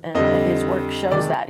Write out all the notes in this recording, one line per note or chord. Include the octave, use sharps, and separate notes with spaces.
F2 D3 G3 D#5
C3 D#3 G#3 D5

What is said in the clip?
And uh, his work shows that.